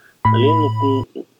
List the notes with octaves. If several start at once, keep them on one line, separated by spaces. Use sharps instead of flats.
A2 B5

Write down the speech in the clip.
Нали? Но